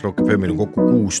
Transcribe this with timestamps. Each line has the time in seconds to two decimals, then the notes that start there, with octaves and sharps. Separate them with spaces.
0.18 F#3 B3 D#4
0.47 D#3
0.77 F#3 B3 D#4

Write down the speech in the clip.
Rock FM-il on kokku kuus